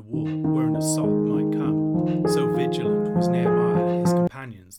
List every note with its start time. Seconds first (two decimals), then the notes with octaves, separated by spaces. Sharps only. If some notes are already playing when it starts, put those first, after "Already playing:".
0.13 D#3
0.44 D#3
0.74 D#4
1.03 G#3
1.34 D#3
1.64 D#3
1.94 F3
2.25 G#4
2.54 F4
2.85 G#3
3.16 F3
3.45 G#4
3.75 F3
4.05 F3